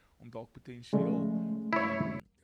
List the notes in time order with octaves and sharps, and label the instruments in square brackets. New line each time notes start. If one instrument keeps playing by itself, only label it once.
[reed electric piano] C#3 G#3 A3 [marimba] F3 D5
[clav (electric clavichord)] E4 C#5